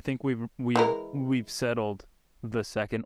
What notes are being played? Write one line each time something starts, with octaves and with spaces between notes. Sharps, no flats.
E3 G#3 A#4